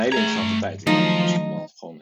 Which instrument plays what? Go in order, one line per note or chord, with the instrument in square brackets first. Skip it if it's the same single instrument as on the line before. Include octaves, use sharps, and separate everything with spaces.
[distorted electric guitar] A3 A#5 [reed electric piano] G#4 G#6
[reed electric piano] G2
[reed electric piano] D#3 F#3 A3 [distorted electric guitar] F3 [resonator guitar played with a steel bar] D#4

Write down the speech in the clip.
hele interessante tijd inderdaad. Het was allemaal gewoon